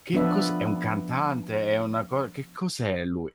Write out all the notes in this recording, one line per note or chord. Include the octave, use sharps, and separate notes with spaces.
F3 B3 D4 B4 E5